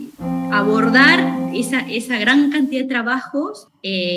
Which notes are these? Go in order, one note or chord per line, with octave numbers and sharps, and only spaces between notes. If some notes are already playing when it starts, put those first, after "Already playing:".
F3 C4